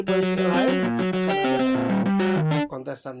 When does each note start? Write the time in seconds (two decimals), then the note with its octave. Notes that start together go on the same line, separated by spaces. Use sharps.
0.08 F#3
0.23 F#3
0.38 F#3
0.54 C4
0.68 F#3
0.83 A#2
0.99 F#3
1.13 F#3
1.29 G4
1.44 C4
1.59 C4
1.75 A#2
1.89 G3
2.05 G3
2.20 F#4
2.36 D#3
2.51 D4